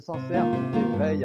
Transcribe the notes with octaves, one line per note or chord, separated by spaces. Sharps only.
C3
D#3 A#3 F4
C3
D#3 A#3 F4
G2